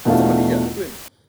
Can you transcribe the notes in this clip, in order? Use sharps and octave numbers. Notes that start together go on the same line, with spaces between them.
E2 B2 A3 D4 F4